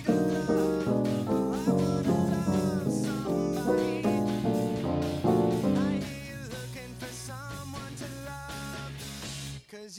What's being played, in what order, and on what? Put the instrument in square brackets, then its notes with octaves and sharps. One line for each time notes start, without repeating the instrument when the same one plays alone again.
[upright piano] D3 F#3 A#3 D#4
F#3 A#3 D#4 G4 A#4
B2 G#3 B3 D4
G3 C4 E4 A4
F#2 C#3 F#3 A#3 D4
F#2 C#3 F3 G#3
G2 D3 F#3
C3 D#3 G#3 B3
F3 A3 D4 G4
G3 A#3 D#4 F#4 B4
B2 G#3 B3 D4 F4
A#2 F#3 A3 D4 F4
F2 D3 F3
A#2 F3 A3 D4 F#4
G2 D3 G3 C4